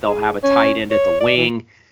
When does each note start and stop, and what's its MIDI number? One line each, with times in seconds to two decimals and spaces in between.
0.06 0.33 68
0.43 0.74 61
0.91 1.19 73
1.20 1.33 74
1.37 1.45 52